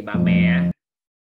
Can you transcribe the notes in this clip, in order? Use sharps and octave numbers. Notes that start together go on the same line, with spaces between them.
F2